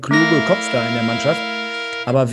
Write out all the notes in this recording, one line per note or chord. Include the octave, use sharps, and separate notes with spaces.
A3 E4 A#4 F5 A#6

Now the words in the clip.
kluge Kopf da in der Mannschaft. aber